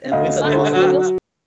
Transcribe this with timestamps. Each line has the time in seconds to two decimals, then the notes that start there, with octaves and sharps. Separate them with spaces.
0.12 D2 D#5 F5
0.44 D3
0.76 F#3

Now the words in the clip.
É muita droga. diferença